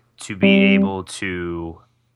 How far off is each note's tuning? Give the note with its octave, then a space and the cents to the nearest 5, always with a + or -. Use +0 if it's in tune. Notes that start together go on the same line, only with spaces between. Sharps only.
G3 +0 C4 +0